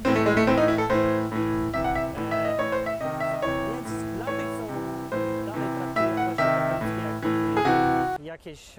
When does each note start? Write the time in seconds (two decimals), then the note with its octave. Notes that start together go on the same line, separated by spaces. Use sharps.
0.05 A2 E3 C4
0.16 A3
0.26 G#3
0.37 A3
0.47 A2 E3 C4
0.58 D#4
0.68 E4
0.78 A4
0.90 A2 E3 C5
1.32 A2 E3
1.74 C3 E3 E5
1.84 F#5
1.95 E5
2.17 A2 E3
2.31 E5
2.45 D#5
2.58 A2 E3 C#5
2.72 C5
2.86 E5
3.01 C3 D#3 D#5
3.20 E5
3.31 D#5
3.42 C3 E3 C#5
3.85 A2 E3
4.27 A2 E3 C#5
4.69 C3 E3
5.12 A2 E3 C5
5.54 C3 E3
5.96 A2 E5
6.00 E3
6.17 F#5
6.38 C3 D#3 E5
6.81 A2 E3
7.22 A2 E3
7.57 G#4
7.65 C3 E3 F#4